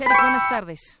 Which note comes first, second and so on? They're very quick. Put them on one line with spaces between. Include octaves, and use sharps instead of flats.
B5 G5 C#6 E6